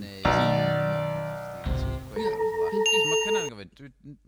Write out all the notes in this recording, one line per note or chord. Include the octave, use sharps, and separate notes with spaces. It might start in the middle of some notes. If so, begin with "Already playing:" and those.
B1 D#3 D5
G#1 C#2 C3
A4 A#5
F7